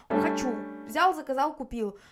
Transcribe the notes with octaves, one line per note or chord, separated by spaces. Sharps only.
G3 A3 C#4 D4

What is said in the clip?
хочу, взял, заказал, купил.